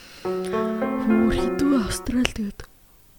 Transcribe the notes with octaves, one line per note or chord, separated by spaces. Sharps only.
F#3
A3
C4
F4
F#3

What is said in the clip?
Хөөр хідүү Австрал тэгээд.